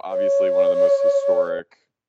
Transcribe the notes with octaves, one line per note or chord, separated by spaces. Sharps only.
C#5